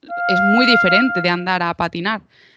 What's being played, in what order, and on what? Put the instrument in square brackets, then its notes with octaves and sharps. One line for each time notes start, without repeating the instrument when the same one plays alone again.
[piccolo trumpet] F5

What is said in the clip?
es muy diferente de andar a patinar.